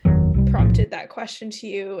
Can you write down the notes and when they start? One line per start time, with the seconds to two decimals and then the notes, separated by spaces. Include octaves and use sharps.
0.05 F#1 E2 D#3 F#3
0.34 C2 C3 G3
0.58 B1 A2 F3